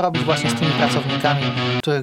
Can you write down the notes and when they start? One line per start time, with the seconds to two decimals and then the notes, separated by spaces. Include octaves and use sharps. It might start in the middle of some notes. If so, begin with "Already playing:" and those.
0.15 B2
0.29 D3
0.45 A#2
0.62 C#3
0.70 B2
0.78 A#2
0.87 B2
1.09 C#3
1.25 C#3
1.42 B2
1.57 B2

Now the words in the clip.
robić właśnie z tymi pracownikami, których